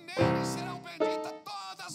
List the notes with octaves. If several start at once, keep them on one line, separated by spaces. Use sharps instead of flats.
C2 E3 C5
D#4 A4